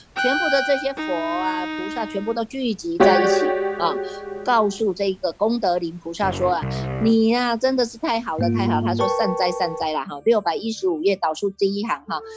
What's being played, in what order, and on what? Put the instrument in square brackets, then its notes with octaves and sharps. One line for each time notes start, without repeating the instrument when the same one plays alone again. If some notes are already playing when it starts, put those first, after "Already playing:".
[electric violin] G5 F#6
D#4
[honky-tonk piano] G#3 F#4 G4 C#5 D5
[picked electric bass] F#1
C2
[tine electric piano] G#2 A#3 F4
A#4 B4 G5 A5 C#6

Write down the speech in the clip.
全部的这些佛啊菩萨全部都聚集在一起啊。告诉这个功德林菩萨说啊，你呀真的是太好了，太好。他说善哉善哉啦哈，六百一十五页导数第一行哈，